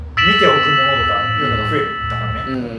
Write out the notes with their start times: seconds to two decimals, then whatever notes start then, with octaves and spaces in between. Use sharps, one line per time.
0.17 E6 A6 B6 D7 E7 F#7